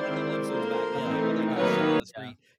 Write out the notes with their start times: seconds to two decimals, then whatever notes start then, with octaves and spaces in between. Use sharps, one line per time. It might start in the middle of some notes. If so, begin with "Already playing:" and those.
Already playing: D#3 G#3 C4 E4 C5 D5
0.46 D3 F3 A#3 A#4 C5
1.01 E3 A3 C4 D#4
1.56 D#3 F#3 A#3 D#4 B4 C#5